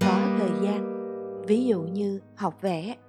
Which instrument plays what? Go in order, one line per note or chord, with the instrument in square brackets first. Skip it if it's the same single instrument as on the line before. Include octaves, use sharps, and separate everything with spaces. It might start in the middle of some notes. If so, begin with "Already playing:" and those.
[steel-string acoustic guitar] G3 A#3 B4 D#5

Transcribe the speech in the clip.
có thời gian. Ví dụ như học vẽ,